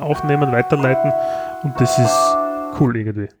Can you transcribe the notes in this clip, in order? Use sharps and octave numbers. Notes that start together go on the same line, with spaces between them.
F#4 G5
E4 F#5 C6
F#4 C5 E5
D4 C5 D5 E5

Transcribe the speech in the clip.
aufnehmen, weiterleiten. Und das ist cool irgendwie.